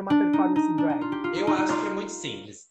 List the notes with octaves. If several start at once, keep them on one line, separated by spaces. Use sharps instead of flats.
D4
D#4
D#4
D4
D#4
F4
G4
F4
D#4
D#4
D#4
F4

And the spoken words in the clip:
uma performance drag? Eu acho que é muito simples.